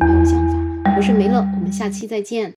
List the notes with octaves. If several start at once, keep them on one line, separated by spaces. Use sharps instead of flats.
E2
G3